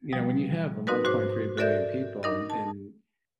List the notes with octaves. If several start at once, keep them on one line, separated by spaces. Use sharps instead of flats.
B2 F3 G3
C4 D#4 F#4 A#4 B4
G#2 F#4 C5 D6
F#4 A4 A#4 D5 E5 G6
D4 D#4 A#4 D#5
A5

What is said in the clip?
you know, when you have 1.3 billion people and, and